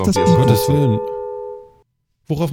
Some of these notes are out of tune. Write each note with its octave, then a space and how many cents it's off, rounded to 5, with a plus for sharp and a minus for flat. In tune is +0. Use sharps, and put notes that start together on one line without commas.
G#4 -5 B4 +0 A5 +5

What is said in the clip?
auch das die um ersten Gottes. Willen. Worauf